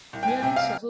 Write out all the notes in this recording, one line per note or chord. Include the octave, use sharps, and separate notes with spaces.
C2
G5
G#5
C3 G5
F5